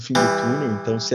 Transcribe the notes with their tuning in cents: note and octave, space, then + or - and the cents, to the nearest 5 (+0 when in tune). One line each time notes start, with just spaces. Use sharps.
E3 +0 G3 +25